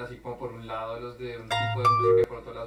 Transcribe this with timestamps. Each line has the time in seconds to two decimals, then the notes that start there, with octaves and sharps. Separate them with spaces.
1.51 A2 F5 A#5
1.85 D6
1.99 F#4 A#4